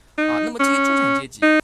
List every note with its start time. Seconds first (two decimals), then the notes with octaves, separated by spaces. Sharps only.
0.18 D#4
0.60 C#4
1.42 D#4